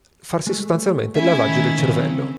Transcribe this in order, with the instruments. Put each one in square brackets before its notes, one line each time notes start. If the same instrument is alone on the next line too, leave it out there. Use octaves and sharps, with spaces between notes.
[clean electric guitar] G#3 A3
[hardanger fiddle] C#4 E4 [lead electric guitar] E5
[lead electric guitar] D#3
[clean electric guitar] C#3 C4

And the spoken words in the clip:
farsi sostanzialmente il lavaggio del cervello.